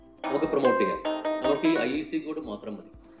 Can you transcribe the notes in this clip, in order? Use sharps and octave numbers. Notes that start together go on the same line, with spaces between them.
C3 E3 G3 B3 D#4
C5
C3 D#3 A3 D#4
D#4
D#4
D#4
E4
F#4